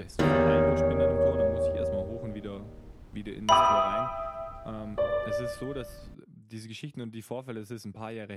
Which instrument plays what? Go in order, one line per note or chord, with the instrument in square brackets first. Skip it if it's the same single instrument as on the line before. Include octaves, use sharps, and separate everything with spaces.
[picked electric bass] E2 [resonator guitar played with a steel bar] A#2 D#3 G3 [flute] C#5
[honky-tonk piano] E5 G5 D#6 [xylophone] B5
[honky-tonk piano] D5